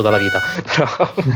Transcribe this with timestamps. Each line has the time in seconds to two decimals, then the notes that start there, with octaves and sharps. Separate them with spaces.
0.11 F#5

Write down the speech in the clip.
dalla vita. Però...